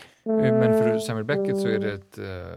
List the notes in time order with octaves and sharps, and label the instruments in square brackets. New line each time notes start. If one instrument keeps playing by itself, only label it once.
[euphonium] A3
G3